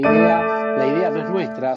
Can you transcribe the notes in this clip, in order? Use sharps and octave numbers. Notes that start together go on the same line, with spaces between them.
A3 D5 D#7